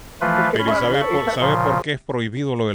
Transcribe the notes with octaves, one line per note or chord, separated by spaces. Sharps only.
E3 F3 A3 F4 B4
C#4 B5
A4 B5 C#6
A#2 C#3 F3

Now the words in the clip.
entonces qué Pero ¿y pasa sabe por, Esa- ¿sabe por qué es prohibido lo de